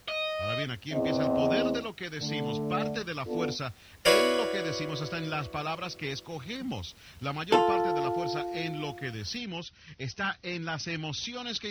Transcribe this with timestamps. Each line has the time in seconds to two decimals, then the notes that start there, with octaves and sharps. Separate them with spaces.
0.08 D#5
0.92 E2 C4 D#5
2.22 D3 A3
3.26 B3 D4 F4 A4
4.05 E4 F#4 B4 C#5 D5 F5
7.52 F4 A4